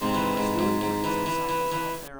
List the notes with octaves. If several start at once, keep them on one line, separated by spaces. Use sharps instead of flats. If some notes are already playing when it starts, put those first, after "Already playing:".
Already playing: G#2 C3 C4
E3
G#2
G#2
G#2
E3
E3
E3
E3